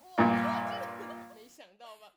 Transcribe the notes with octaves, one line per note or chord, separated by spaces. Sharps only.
A#1 G2 A#2